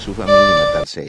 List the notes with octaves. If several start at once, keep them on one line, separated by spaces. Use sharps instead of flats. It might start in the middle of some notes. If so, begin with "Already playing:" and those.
D5